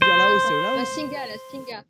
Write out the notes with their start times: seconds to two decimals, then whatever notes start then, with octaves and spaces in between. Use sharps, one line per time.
0.02 C5